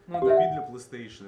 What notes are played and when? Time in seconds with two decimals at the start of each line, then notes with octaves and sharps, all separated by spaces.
0.14 F5
0.22 G4
0.30 E5
0.37 F#5